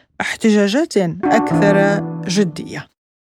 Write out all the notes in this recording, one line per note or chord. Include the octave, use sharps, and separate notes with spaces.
D4 F#4
E3 D4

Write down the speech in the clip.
احتجاجات أكثر جدية.